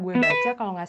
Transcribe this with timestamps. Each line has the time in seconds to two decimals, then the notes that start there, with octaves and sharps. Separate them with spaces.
0.15 B3
0.23 E5
0.30 B4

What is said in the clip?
gue baca kalau nggak